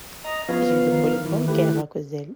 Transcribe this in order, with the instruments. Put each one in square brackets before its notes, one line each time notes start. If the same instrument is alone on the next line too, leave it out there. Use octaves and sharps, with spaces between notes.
[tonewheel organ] D#5 A#5
[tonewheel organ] F3 B3 F5 [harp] C#4 G#4 B4
[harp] D#3
E3
[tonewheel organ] A3 G4 B4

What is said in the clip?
J'ai eu des problèmes bancaires à cause d'elle.